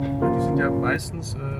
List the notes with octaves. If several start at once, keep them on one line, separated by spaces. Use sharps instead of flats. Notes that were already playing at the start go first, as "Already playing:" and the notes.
Already playing: C#3
F3 A#3 F4
C#3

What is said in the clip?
Ne? Die sind ja meistens, äh,